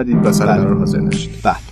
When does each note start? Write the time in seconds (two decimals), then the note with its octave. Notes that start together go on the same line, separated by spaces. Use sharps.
0.12 D3 E3 G3 G#3